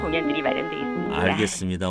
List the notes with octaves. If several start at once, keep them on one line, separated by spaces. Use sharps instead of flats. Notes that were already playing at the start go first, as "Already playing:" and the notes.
Already playing: G#4
F4
D4
E4
C4
B3
F3
G#3
A3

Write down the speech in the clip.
공연들이 마련되어 있습니다. 알겠습니다.